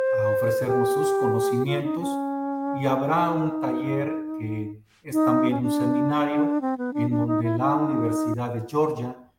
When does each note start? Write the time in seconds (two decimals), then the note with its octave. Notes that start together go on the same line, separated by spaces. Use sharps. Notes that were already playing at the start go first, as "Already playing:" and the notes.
Already playing: C5
0.67 G4
1.66 F4
1.83 D#4
2.00 C#4
3.14 D#4
5.12 D#4
5.50 C#4
5.62 D4
6.61 C4
6.78 B3
6.93 D4
7.10 D4
7.27 D#4
7.43 E4
7.59 D#4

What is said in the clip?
ofrecernos sus conocimientos y habrá un taller que es también un seminario en donde la Universidad de Georgia